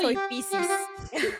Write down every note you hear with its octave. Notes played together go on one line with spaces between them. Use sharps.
G4
G4
F4
G4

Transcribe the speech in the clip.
soy Piscis.